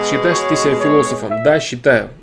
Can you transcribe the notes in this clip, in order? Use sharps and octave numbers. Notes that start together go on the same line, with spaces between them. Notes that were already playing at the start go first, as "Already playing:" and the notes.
Already playing: B2 G#3
C#5
C#5
E5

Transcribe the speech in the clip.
Считаешь ты себя философом? Да, считаю.